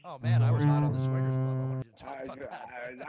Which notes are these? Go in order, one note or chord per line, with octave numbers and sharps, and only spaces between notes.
A#2
D3
C3